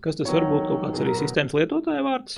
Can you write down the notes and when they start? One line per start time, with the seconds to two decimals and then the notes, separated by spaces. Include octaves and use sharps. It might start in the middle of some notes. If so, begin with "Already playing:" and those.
0.25 E2 D#3 F#3 C#5
0.93 E2 B2 F#3 G#4
1.05 A#4
1.17 B4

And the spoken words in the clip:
Kas tas var būt kaut kāds arī sistēmas lietotāja vārds?